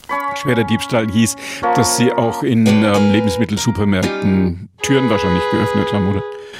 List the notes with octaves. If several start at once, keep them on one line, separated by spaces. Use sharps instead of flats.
C#4 C#5 B5
F3 A#3 A#4 C#5
A2 C#4 D4 B4 G5
A#4 B4 G#5
A#3
G3 C#4 D#4 F4 G4
G#4 B4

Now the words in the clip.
Schwerer Diebstahl hieß, dass Sie auch in ähm, Lebensmittelsupermärkten Türen wahrscheinlich geöffnet haben, oder?